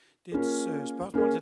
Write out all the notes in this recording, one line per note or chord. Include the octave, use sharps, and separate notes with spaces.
A#3 C#4 F4 G#4
A#3 C#4 G#4